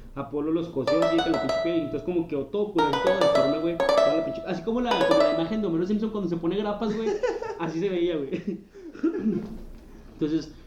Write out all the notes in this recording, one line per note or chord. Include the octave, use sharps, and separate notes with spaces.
D5
E5
F#5
E5
E5
A#4
B4
C#5
D5
E5
C#5
D5
E5
B4
C#5
D5
E5